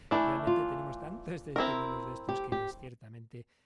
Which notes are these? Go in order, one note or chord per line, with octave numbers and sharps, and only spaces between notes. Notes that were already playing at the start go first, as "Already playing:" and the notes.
E3 A3 D4 E4
F4
C4 E4 A#4
G4
G4